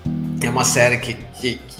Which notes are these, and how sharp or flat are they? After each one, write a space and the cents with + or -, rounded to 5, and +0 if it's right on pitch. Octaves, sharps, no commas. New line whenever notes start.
D#3 +35 G3 +0 B3 -40